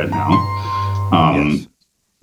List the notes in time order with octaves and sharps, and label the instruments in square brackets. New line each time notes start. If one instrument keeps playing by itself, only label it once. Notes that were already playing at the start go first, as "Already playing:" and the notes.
Already playing: [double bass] G2
[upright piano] A#5
C6
[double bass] G2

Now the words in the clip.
at now um, yes.